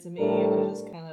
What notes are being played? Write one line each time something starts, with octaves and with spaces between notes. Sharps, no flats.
A2 G3 D4 A4 A#4